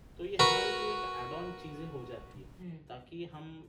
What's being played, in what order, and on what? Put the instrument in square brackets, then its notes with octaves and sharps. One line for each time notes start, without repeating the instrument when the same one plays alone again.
[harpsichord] F#4 A#4 B4 A#5 B5 C#6